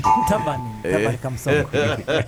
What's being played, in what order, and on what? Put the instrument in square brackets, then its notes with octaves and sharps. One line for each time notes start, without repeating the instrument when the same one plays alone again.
[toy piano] G5 A5 B5 D6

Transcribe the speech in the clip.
tabani tabani kamusoko